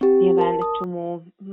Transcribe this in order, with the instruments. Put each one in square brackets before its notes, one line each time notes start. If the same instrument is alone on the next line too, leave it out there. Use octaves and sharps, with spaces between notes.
[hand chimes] C4 G4
A#4 A5
D#6